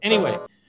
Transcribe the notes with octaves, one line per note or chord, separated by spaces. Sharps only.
B2 F3 G#3 D4 G#4
F3